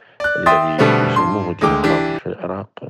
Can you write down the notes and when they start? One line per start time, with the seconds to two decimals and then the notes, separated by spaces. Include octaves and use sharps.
0.20 D5 F#6
0.46 E5 G5 C6 D#6 A6
0.78 B2 D3 G3 A3 B3 C4
1.16 G2 C6
1.61 D2 G#3 G5 D6
1.84 E3 D4 G4